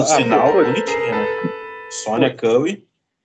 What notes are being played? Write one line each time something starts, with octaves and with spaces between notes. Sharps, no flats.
A#4 C5
A4 B4
A#4 C5
A4 B4
G#4 A#4
A4 B4